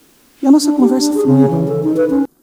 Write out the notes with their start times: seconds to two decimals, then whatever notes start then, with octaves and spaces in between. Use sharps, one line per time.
0.62 D4
0.81 G4
0.99 D4
1.15 G#4
1.27 C#3
1.51 E3
1.68 A4
1.83 D#4
1.97 B4
2.10 C#4